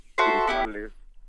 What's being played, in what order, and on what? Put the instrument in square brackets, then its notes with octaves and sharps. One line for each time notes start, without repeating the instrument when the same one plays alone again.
[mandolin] F#4 A4 C5 E5
B3 E4 G4